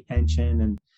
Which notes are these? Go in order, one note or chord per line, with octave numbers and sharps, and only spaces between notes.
D#2